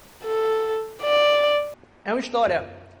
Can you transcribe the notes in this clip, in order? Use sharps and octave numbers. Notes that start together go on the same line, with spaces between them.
A4
D5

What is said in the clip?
É uma história